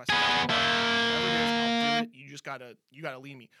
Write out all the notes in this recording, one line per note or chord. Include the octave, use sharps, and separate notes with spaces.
B3 G#4
A#3 E5